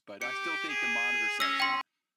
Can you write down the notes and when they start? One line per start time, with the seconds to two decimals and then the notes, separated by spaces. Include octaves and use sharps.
0.22 G4 C#7
0.69 G#4
1.40 C#4 E6 A#6
1.60 G5 C6